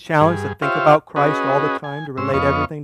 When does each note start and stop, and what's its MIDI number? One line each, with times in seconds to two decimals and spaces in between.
0.21 0.53 43
0.21 0.53 68
0.62 0.95 65
0.62 0.95 67
0.62 0.95 72
0.62 0.95 73
0.62 0.95 76
0.62 0.95 77
1.16 1.77 61
1.16 1.77 66
1.16 1.77 68
1.16 1.77 71
1.16 1.77 75
1.84 2.07 80
2.18 2.32 44
2.18 2.32 61
2.18 2.32 72
2.18 2.32 88
2.34 2.65 41
2.34 2.65 59
2.34 2.65 73
2.34 2.65 75
2.34 2.65 77
2.34 2.65 85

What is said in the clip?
challenge to think about Christ all the time, to relate everything